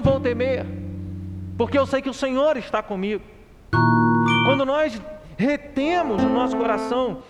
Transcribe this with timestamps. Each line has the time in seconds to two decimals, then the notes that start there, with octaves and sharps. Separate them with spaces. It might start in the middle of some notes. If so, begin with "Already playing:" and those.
0.04 F#2 E3 D4
3.73 A#2 D#3 E4 A#5 C#6 F#6
4.26 D6 D7 G7
5.79 A2
6.18 C4
6.49 A3